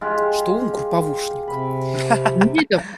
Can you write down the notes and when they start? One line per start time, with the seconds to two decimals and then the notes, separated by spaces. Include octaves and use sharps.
0.01 G#3 F4 G4
1.48 C3 B5